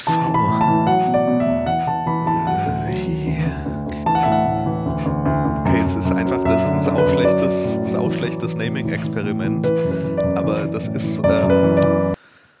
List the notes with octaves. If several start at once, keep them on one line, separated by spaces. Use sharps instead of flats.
E3 A5
E3
B5
A2
A5
E3
F#3 F#5
B2
D5
B2
E5
E2
E3 F#5
E3 A5
E3 B5
E3 A5
F#3 F#5
D2
F#3
D2
D2
D2
D2
D2
E3 A5
F#5
A2 E5
F#5
A2
E3
D2
D2
D2
D2
F#2
F#2
F#2
F#3
F#2 E5
D3
D3
B4
F#2
F#3 D5
F#3
A2
F#3
E3
E3
E3
A2
E3
E3
A2
E3
E3 B4
F#2
B4
E3
D5
F#2
E3
E3
A2
E3
F#2 D5
F#2
B4
E3
D5
E3